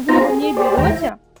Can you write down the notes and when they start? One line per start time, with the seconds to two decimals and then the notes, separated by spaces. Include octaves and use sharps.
0.09 B3 C4 F4 C5 A#5
0.21 G#4
0.42 G#4
0.56 G4 G#4 C5 D5
0.77 D#2 G#3 C5 G5 A#5
0.90 E4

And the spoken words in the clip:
вы его не берете,